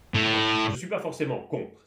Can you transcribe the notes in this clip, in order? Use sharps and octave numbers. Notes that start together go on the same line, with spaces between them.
A2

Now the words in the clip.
Pourquoi? Je ne suis pas forcément contre.